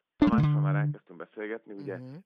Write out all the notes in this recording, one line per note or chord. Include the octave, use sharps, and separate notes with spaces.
D4
G3
A3
C#3
D3